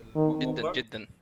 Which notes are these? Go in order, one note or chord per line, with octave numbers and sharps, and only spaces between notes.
D#3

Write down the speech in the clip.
الموقع جدا جدا.